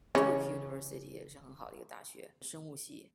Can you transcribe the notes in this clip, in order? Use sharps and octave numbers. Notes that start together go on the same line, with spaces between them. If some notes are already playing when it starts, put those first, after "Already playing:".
C#3 E3 C#4